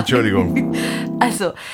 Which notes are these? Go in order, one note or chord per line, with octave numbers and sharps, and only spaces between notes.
A#3 C#4
E3 G3 A#3 C4 E4
A#3
C4
E4